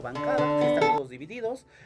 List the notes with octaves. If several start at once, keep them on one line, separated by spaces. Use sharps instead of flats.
D3
D3
B3
A4